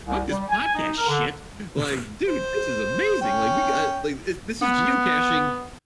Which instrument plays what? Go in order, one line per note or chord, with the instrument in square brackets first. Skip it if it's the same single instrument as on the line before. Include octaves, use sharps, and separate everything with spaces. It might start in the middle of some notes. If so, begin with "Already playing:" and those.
[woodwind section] C2
G3
G#5
D#4
A#4
D3
[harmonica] C5
C#4 G5
[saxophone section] B3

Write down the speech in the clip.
Fuck this podcast shit. Like, dude, this is amazing. Like, we got like it, this is geocaching